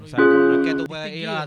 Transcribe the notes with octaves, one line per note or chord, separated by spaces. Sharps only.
C#4 F4 G#4 F#6